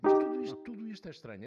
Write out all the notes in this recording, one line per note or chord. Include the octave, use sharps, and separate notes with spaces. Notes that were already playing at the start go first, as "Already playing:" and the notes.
D#4 G4